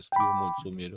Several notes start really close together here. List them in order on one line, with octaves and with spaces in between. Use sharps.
G5 B5 D6